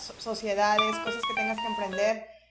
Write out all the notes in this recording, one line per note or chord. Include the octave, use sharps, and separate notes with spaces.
D6
E4
A#4
C#6
G5
A#5
C#5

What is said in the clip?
sociedades, cosas que tengas que emprender